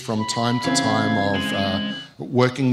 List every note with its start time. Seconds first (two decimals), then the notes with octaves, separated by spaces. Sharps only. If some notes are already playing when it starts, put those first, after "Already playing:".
0.18 B5
0.65 C#3 E3 C4 F5 G#6
1.34 G#3 F#7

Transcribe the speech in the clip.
from time to time of uh, working